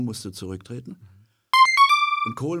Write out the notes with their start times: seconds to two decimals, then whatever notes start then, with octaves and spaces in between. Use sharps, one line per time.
1.53 C6
1.65 C7
1.77 C#6
1.89 D6